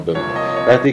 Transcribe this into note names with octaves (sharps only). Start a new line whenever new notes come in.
C2 C3 F3 A#3 C#5
D#5
C#5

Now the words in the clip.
بمونه. وقتی